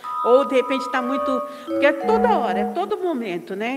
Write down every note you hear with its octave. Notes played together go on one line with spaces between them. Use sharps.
B5 D#6 E6
D5 C#6 D#6
E4 C#5
G#3 A#4 F#5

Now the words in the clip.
Ou, de repente, está muito... Porque é toda hora, é todo momento, né?